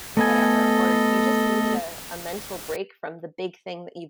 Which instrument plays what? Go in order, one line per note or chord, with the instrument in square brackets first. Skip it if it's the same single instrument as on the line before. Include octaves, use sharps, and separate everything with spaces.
[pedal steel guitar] A3 B3 G#5 [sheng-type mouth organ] A4 D#5